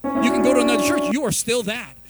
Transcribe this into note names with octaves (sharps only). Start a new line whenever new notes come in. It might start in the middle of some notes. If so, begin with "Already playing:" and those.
C#4
C#4 E4
D4 F#4
D4